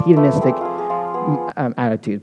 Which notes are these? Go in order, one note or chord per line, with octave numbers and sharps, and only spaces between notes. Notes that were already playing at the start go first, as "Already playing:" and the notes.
Already playing: F3 D5
A3 B4
C4 G#4
F3 F4 G#4
G#4
F3 F4
B3 G#4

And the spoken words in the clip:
hedonistic um, attitude.